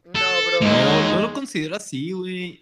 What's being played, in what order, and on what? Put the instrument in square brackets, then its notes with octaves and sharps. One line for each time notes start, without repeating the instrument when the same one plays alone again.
[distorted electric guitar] A4
[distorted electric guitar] D#3 A#3 [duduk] G#3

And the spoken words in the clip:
No, bro. No, no lo considero así, güey.